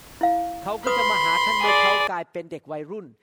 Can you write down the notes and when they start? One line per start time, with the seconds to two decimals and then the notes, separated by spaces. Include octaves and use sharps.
0.21 E4 F5
0.87 B4 B5 C6 D#6
1.61 G#4 D5